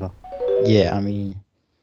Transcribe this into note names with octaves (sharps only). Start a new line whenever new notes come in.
F#5
C#5
B4
G4
D#5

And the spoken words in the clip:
well. Yeah, I mean,